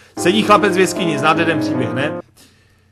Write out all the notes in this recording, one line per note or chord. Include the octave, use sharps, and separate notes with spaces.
G#2 F4 G4
F3 D#4 F4
G#3 D4 E4
D4 E4
G#2 C#4 D#4
B3 C#4
D4
F3 B3 C#4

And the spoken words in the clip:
Sedí chlapec v jeskyni, znáte ten příběh, ne?